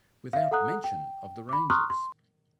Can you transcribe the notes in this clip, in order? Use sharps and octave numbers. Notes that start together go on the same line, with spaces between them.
E5 F5
A4 F#5 A#5 D#6 F#6
G5
B5 D6
A#5 C6 C#6 D#6 F6 F#6
C6